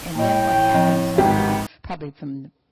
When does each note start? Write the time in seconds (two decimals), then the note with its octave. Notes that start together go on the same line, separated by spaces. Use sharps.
0.15 A2 A#3 D#5 G5
0.74 F3 C4 D#5
1.18 G#1 B3 G4